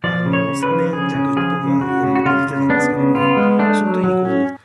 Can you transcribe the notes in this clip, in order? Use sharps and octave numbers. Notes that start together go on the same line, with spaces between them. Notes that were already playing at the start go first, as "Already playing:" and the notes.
F3 D5
C#3
C#5
C#3
B4
F3
C#3 G#4
C#3
F3 G#4
C#3
C#3 F#4
C#3
F#4
C#3 F4
C#3
B3 D4
C#3
B3 F4
G#3
A3 D4
F#3
F#3
C#4